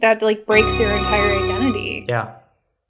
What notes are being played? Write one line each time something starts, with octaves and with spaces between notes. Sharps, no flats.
C2 G2 F#4 D#6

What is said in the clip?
that like breaks your entire identity. Yeah.